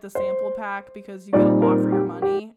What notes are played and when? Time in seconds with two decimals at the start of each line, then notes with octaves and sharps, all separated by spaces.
0.15 C5
1.33 A#2 G3 C4 D#4 D5
1.62 A#4
1.92 G4
2.22 G4